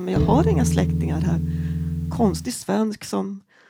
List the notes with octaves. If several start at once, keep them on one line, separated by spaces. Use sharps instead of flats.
E2 D3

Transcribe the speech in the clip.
Men jag har inga släktingar här. Konstig svensk som